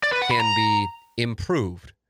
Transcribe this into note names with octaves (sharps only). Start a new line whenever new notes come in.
D5
B4
F#5
B5
A#5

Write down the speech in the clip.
can be improved,